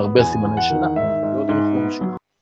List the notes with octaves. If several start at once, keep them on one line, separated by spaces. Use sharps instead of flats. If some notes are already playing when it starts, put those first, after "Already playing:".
Already playing: B3
E2 G#5
E2
F#5
D#3
G#2 E5
G#2
G#2
B3
F#3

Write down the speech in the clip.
הרבה סימני שאלה, ואנחנו לא יודעים איך הוא ממשיך,